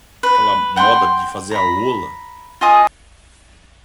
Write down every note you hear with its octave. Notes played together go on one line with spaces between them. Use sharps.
B4
F#5 G5 B5 C6
A#5 B5
F4 D#5 G#5 D#6